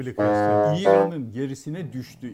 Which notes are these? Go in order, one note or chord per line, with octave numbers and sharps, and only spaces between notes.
G#2
G2